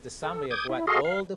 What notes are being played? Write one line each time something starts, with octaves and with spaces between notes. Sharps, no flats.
A4
D6 D#6 G6 G#6
E4
F#4 G#4 A4 D#5 F5 C6
F5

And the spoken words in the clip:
the summary of what all the